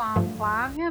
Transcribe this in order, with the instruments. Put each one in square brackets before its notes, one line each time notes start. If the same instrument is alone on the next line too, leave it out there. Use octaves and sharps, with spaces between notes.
[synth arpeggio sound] G2 F3 A3